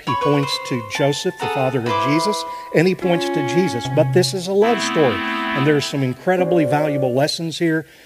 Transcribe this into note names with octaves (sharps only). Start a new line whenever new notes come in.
C#5 B5 C#6
B4 C#6
C5
A5
G#4 A4 F#5 A#5
E4 B4 C5 D6
C#4 F4
C3
A3 B3 C4 E4
C#4 F#4 C5 D5